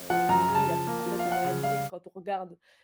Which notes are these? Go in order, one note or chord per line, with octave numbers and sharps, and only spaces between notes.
F3 F#5
F#2 A#5
A#5
C#3
A5
F3
A#3
F3
F5
F3
F#5
C#3
G3 F5